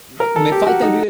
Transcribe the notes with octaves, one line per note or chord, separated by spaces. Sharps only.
A#4
A4
G4
F#4
D#4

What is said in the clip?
me falta el Vive